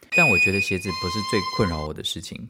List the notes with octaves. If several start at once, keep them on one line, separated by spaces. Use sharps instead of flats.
D#7
C6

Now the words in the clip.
但我觉得鞋子不是最困扰我的事情。